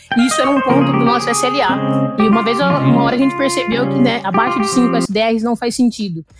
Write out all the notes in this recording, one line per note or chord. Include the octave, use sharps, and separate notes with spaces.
G5
F5
D#5
C#5
C5
C#3 F3 A#3 C#4 A#4
G#4
G4
G4
G#4
C#3 G#3 C4
G4
F4
G4
C#3 G#3 C#4 F4
F4
C#3 G3 C#4
G4
F4
G4
F3 C4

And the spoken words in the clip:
e isso era um ponto do nosso SLA. E uma vez, uhum. uma hora a gente percebeu que, né, abaixo de 5 SDRs não faz sentido.